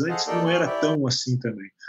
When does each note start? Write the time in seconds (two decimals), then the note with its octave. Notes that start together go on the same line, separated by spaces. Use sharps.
0.09 G#4 A4 C5 D#5 F5 F#5
0.27 A#3 D#4 G4 A4 D5 G5
0.46 G#5 C#6
0.66 E4 G4 D5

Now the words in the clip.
Antes não era tão assim também.